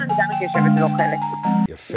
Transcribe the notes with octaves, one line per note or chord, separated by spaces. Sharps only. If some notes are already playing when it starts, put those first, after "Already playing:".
Already playing: D3 F3 A#3
G#5
G5
D3 G#3 D4 F5
G5
G#5
A#5
F3 G#3 C4 A#5